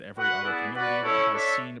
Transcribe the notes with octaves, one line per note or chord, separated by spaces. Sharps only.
F#4 B4 F#5
B3 E4 G#4 D5 F#5
F#4 B4 D5 F#5
C#4 E4 A4 C#5
D4 A4 C#5 E5